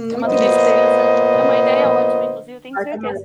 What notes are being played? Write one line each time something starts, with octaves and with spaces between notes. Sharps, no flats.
A#2 B3 C5 D#5